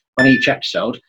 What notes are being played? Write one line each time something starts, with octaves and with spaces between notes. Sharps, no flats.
A6